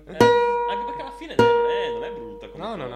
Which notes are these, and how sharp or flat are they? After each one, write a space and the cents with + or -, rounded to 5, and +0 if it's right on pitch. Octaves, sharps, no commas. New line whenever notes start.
A#4 +45
A#4 +25